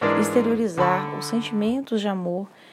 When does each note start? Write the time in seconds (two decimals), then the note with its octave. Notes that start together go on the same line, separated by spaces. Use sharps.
0.01 G#2 E3 G#3 D4 A#4 D5
0.77 D3 A4 B5 C#6